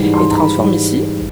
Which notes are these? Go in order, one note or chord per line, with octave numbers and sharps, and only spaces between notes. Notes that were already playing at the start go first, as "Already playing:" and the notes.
Already playing: G#2 E3 G3
C6
A#5
B5
G#2 E3 G3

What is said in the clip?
et transforment ici